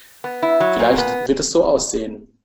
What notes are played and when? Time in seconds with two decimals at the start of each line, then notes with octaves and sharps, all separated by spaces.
0.24 B3
0.42 E4
0.60 F#3
0.79 A#2
0.98 B3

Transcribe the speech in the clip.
Vielleicht wird es so aussehen.